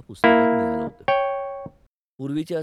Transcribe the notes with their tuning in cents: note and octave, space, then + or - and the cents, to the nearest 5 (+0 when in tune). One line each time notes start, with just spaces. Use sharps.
A#3 +0 E4 +0
C#5 +0 G5 +0